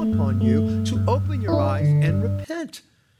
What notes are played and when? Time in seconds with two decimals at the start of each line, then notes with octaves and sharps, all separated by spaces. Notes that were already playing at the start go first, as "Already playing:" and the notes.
Already playing: A3
0.12 G2
0.41 A3
0.68 G2
0.96 G2
1.24 G2
1.48 E4
1.52 G2 D4
1.81 D3
2.08 G2